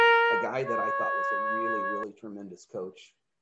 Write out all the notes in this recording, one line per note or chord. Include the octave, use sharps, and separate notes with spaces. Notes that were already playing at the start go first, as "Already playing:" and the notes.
Already playing: A#4
C#5